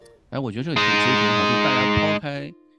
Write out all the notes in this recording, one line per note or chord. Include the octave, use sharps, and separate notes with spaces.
G#3 D#4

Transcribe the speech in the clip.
哎，我觉得这个挺其实挺好，就大家抛开。